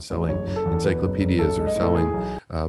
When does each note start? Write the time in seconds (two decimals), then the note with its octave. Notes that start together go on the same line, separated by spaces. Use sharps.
0.10 A1
0.29 F#1 C#5
0.47 F#1
0.56 A4
0.65 E2
0.84 B2 B4
1.02 F#1
1.21 F#1
1.39 B1 A4
1.58 G#3
1.67 D#5
1.76 A2
1.83 A4
1.95 E3 G#4
2.14 B1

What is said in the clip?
selling encyclopedias or selling uh,